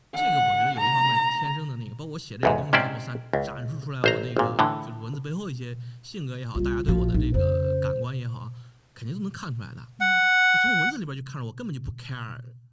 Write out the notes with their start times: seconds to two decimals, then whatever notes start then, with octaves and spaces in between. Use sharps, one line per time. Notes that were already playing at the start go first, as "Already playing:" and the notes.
0.15 F#5
0.80 A#5
2.43 B1 E2 G#2
2.73 G#2 C3 C#4 E4 C5 D5
3.33 C#2
4.04 A1 C5 A#5
4.37 G#1 A#2
4.59 A2 D3 E3
6.55 C2 G3 F4
6.87 A#1 F3 F#4
7.14 A#1 D#4
7.34 F2 C#3 C5
10.01 F#5